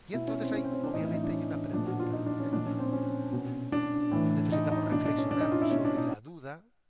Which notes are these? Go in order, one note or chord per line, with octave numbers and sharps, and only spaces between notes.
B2 E4
C#4
C4
C#4
C4
C#4
D4
A2 E3 D#4
E4
D#4
D4
C#4
A#2 F3 D4
F#4
F4
D#4
D4
C#4
A#2 F3 D4
C#4
C4
C#4
B2
D4
A2 E3
D#4
D#4
B2 D4
D4
C#4
D4
D#4
F4
E4
B2 C#4
D4
D#4